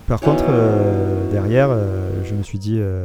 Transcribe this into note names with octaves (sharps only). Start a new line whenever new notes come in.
B2 D#3 E3 C#5